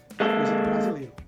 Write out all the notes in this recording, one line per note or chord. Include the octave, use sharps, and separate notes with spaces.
G#3 A#3 A4